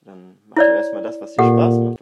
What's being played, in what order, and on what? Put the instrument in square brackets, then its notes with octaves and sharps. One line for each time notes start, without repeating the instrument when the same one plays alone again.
[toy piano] E4 C#5 D5
[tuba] A#2 [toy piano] G4 A4 F#5